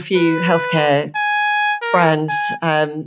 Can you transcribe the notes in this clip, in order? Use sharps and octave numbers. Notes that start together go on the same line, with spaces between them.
B4
G#5
A#4
G#5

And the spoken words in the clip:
few healthcare brands um,